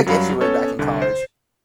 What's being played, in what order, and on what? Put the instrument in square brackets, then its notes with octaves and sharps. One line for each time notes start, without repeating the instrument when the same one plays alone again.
[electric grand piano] F#2 F#3 G3 F5 B5
B3 C#4 A4 C#5
C2 D3
C5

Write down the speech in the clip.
that get you with back in college?